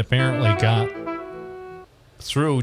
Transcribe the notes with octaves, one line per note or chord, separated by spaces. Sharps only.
A2 E3 E4
D4
E4
A2 E3 F#4
G4
A2 E3 E4
E4
F#4
A2 E3
E3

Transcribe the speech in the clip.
apparently got through